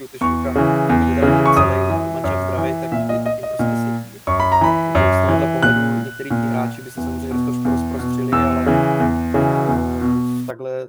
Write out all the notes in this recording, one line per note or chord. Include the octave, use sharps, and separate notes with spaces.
E2 C#6
C#3 E3
E2
C#3 E3
C#6
F#2 D#6
E3
F#2
E3
A#2 E5
D#5
D#5
D#5
A#2
F#2 C#6
B5
A#5
E3 B5
F#2
E3
A#2 F#6
A#2
E2
B2
E2
B2
E2 E6
C#3 E3
E2
C#3 E3
E2
B2